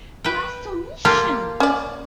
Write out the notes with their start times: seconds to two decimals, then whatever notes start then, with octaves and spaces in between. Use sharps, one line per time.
0.24 B4 G5
1.05 A#3 F4 G4 A4
1.60 C#4 D5